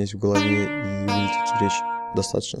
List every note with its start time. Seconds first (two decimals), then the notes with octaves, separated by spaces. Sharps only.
0.35 D4
1.08 A#3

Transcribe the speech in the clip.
есть в голове и вылететь в речь достаточно